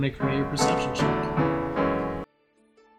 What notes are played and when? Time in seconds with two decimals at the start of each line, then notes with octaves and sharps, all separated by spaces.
0.20 F#2 C#3 G#3
0.59 C#3 G#3 B3 F#4 A4
0.99 E2 D3 F#3 A3
1.37 E2 C#3 E3
1.76 F#2 E3 G#3 C#4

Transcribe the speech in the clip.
make for me your perception check.